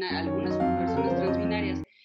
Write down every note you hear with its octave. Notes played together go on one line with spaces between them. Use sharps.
F#2
D#3 C#5
F#3
D#5
F2 F5
F2
A4
C#3 A#4
F3 C5
C#5
F2 D#5
F2
D#3